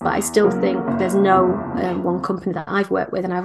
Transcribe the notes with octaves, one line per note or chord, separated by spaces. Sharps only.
E2
C#3 F#3 A#3 C#4
F#1
E2 C3 F3
F2